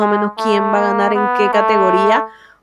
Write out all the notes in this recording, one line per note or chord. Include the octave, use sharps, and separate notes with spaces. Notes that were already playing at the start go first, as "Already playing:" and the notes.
Already playing: G#3
A3
A#3
B3
A3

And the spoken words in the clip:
o menos quién va a ganar en qué categoría,